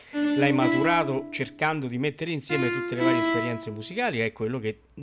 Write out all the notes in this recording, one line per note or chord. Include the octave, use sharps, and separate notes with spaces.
D4
E4
F4
E4